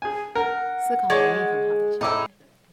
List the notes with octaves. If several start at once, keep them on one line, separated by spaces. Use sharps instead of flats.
G#4 G#5
A#4 F#5
G#3 C#5 D5
A2 D#4 E4 D6 E6